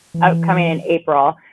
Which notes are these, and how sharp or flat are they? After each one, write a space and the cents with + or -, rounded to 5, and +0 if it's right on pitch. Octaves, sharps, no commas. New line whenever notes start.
E3 +20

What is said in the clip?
upcoming in April.